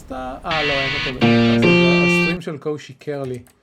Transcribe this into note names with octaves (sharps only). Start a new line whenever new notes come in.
D#3 B3
A#2 G3
F3 G4